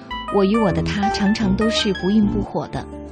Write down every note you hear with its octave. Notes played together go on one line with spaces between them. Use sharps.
B5
D#5
D5
E2
G4
A5
B1
D#5
G6
G#6
A#1